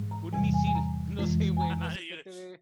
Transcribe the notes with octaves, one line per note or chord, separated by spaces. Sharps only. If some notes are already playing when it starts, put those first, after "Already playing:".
Already playing: G#2 E3 G#3
A#5
E2 C3 E3 G3 G#5
G#5
G#5
A#5
F2 E3 G#3
G#5
A#5